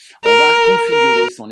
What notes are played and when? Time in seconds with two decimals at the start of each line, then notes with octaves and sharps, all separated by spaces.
0.25 A#4
0.89 A#4